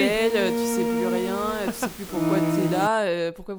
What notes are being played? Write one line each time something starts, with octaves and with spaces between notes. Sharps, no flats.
A#3 A#4
E3 D#4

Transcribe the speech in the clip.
t'appelles, tu sais plus rien, tu sais plus pourquoi tu es là, euh, pourquoi vous